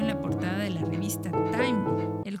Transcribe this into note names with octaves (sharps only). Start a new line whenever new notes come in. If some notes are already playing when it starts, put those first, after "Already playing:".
Already playing: E2 D3 C#4 C#5
G#2 E3
G#2 E3
G#2 E3 A4
B3 B4
G#2 E3 A4